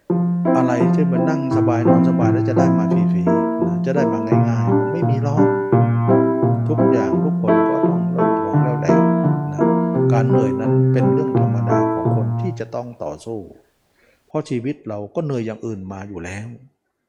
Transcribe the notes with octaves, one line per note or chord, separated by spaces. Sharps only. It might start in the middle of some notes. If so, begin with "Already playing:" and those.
F3
C4 E4
F3
C4 E4
A2
F3 C4 E4
A2
F3 C4 E4
F3
A#3 E4
F3
A#3 E4
A#2
G3 D4
A#2
G3 D4
A#2
G3 C4 E4
A#2
G3 C4 E4
F3
A3 E4
F3
A3 E4
D3
F3 A#3 E4
D3
F3 A#3 E4
C3
G3 C4
C3
G3 C4
A#2
A3 E4
A#2